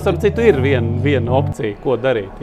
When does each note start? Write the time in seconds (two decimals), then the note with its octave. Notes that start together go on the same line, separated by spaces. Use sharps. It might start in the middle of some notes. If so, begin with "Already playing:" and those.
Already playing: E2 D3
0.10 E3
0.33 G3
0.41 C4
0.49 B3
0.56 G2 D3 A3
1.26 G2 D3 A3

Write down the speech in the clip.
starp citu ir viena, viena opcija, ko darīt.